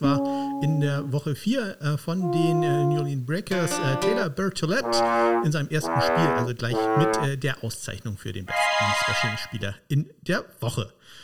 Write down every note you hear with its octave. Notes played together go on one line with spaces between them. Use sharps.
C#4
F4
F3
D4
G3
A#2
E2
A2
D#5 F5 G#5 B5 C6 C7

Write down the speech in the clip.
war in der Woche 4 äh, von den äh, New Orleans Breakers äh, Taylor Bertolette in seinem ersten Spiel, also gleich mit äh, der Auszeichnung für den besten Special Teams Spieler in der Woche.